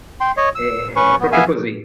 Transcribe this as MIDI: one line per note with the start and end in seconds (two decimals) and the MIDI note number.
0.21 0.32 79
0.21 0.32 84
0.37 0.49 73
0.37 0.49 75
0.55 0.87 88
0.96 1.16 61
0.96 1.16 71
0.96 1.16 85
1.20 1.29 59
1.32 1.44 59
1.32 1.44 76
1.32 1.44 77
1.32 1.44 80